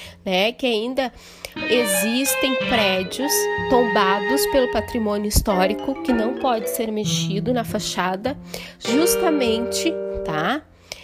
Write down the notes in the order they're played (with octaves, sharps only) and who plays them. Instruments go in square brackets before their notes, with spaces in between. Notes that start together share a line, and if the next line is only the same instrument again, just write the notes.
[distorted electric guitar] D#4
D5
G#5
C5
G3
B4
[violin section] G#4 A#5
[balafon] D4 G4 C5 D#5 E5 G#5
G#5
E4
A#3 F4 G4 C#5 F#5 A#5
A#4 G5
B4 C#5 E5
[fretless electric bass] E3
[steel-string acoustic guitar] G3 A#4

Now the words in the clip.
né, que ainda existem prédios tombados pelo patrimônio histórico que não pode ser mexido na fachada, justamente, tá?